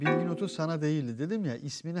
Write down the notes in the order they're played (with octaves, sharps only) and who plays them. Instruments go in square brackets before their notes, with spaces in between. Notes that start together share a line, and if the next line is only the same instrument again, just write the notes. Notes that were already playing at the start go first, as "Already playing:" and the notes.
[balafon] A#3 B3 D#4 F4 G4 C5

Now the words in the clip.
bilgi notu sana değildi dedim ya. ismini